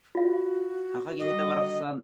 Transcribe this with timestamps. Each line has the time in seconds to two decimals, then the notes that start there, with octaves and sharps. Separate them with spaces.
0.15 F4 F#4 F5
1.20 G2 D3 D#3 D#5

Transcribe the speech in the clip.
Хака кехете барақсан,